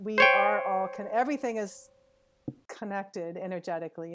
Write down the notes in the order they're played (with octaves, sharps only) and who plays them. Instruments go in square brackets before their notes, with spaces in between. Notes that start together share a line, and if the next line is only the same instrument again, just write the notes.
[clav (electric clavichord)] C5 C#5 G5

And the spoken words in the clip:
we are all can everything is connected energetically.